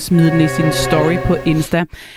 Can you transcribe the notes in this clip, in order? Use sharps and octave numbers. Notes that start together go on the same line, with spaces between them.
C3 F#4 C#5